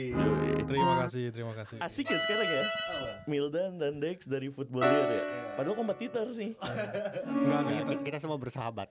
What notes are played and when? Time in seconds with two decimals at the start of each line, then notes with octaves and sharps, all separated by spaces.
0.10 D#2 G#3 C4
0.77 F3 A#5
2.06 E5 F#6
4.81 D4 F#4 E5
7.24 A#3 C#4 D4